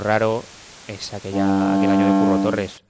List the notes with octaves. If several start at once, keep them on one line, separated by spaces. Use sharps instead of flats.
G2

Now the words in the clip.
raro es aquella, aquel año de Curro Torres,